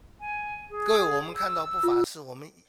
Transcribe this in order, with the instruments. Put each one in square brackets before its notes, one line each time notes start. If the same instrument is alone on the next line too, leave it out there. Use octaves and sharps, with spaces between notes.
[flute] G#5
G#4
E6
[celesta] F4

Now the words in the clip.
各位，我们看到不法事，我们